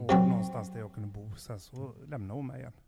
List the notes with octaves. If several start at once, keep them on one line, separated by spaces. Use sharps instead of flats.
C3 F#3 C4